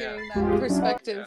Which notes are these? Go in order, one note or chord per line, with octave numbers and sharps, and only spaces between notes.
B5 A6 C7
A1 F2 G#3 F4 G4 G#4
F#3 C#4 D4 E4
B4 D#5 F#5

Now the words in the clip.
hearing that perspective yeah.